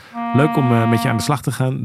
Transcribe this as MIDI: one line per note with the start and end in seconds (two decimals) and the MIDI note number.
0.14 1.40 58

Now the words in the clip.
Leuk om eh, met je aan de slag te gaan.